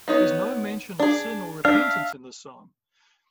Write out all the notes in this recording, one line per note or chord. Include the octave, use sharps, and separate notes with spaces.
B3 D#4 C#5
D4 G#4
D4 E5 F5